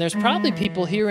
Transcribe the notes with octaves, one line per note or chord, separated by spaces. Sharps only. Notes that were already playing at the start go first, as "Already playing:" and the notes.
G#3
E3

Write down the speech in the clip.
there's probably people here